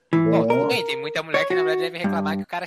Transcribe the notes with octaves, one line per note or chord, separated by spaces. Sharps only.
E3
A#4
C#5
F#4
G2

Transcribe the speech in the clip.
Bom, Bom, tudo bem, tem muita mulher que na verdade deve reclamar que o cara